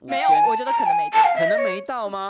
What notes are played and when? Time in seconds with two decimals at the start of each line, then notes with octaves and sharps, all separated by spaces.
0.10 F5
0.21 G5
0.33 G#5
0.44 A5
0.67 A#5
0.79 A5
0.86 G5
0.90 G#5
1.13 A5
1.24 F5
1.36 E5
1.47 D#5
1.58 C#5